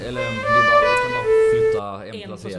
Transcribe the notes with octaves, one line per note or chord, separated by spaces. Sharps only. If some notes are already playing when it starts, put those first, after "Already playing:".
C5
D5
B4
A4